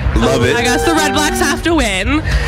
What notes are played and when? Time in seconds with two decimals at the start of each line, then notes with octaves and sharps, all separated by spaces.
0.21 A2 A#4
0.59 G5
0.97 G3
1.27 A#3 F#4